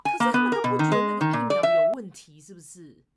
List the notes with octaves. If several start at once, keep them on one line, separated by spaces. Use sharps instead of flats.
G#5
A#3
B3
A#4
B2
D#3
G#3
D#3
A#2
D5
E5